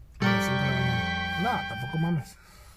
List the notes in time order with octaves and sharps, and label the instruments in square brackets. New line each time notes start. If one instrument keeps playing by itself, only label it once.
[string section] F2 C#6 B6 [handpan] G3 [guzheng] A4 A#4 D5 [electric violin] G5